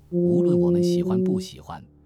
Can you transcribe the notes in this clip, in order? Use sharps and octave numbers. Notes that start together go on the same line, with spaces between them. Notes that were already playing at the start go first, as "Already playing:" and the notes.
F3
F#3